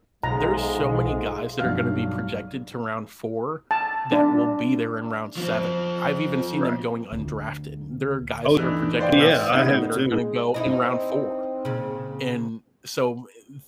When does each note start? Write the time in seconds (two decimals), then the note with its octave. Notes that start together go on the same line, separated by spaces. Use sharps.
0.23 B1 G#2 G#3 A3 F4 A#5
1.59 B1 G2 F#3 F5 F6
3.71 A5
4.12 D4
5.37 F3 C4
7.12 D2
8.58 E3 A3 D4 D#4
8.98 B4 C5 D5 F5 G5
9.52 C#3 B3 D#4
10.11 G#3
10.54 C4 D#4 E4 D#5
11.65 A#2 C#3